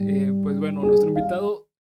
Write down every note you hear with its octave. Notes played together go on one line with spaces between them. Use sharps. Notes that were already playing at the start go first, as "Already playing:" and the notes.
Already playing: G#2 G3
G#4
F5